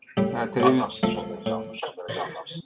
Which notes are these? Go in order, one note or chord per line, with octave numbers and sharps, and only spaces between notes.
A2 G3 G4
A2
F3 A3 A4
A2